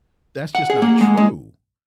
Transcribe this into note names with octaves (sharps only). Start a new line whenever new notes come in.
F#5
G#4
A#3
G#3
G#3